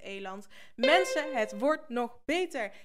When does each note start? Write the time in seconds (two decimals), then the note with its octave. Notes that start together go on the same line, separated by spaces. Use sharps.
0.83 C5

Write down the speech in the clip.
eland. Mensen, het wordt nog beter.